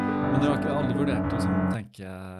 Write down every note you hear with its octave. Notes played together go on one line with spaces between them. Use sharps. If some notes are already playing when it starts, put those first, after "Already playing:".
Already playing: G2 B3
D3
A1
A1
G2
D3
F#2
D3
F#1
F#1
F#2
D3